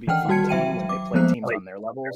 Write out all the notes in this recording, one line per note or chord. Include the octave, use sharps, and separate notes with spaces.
D#3 E3 F#5 G5 F6
G3 F#4 A5 G#6 C#7
F#3 E5 G5 D#7
D6
F3 G#3 A#3 B3 C5 F#6